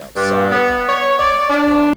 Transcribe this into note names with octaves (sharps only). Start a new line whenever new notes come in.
G2
B3
C#5
D5
D4